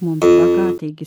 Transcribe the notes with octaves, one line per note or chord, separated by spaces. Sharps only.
F2